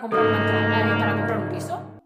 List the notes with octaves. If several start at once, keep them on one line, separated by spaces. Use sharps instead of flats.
G#2 C#3 F#3 A3 A#3 D#4 A4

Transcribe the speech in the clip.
comprar, una eh, para comprar un piso.